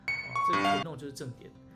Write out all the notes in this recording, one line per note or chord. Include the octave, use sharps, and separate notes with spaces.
C#7
C#6
G2
F5